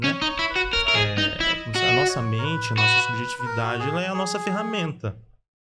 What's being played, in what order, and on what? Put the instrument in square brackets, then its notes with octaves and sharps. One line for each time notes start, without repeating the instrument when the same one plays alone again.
[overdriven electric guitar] C#4 [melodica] C#5
[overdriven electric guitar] D#4 [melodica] D#5
[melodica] C#5
[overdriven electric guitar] E4
[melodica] B4
[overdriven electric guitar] F#4
[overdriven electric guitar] A#4 [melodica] C#5
[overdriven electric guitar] A#4 [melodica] E5
[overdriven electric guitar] G#4 [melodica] D#5
[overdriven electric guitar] D#4 [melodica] D#5
[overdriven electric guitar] E4
F#4
[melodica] C#5
A#4
B4
[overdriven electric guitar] F#4 [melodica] B4
[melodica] B4
A#4
F#4
G#4
G#4